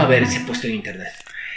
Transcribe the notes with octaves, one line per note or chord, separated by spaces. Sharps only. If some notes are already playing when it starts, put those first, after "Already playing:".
Already playing: E3
B3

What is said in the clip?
haberse puesto en internet.